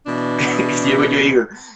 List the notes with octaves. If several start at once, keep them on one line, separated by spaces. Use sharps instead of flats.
B2 E3 D4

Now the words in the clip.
llego yo y digo,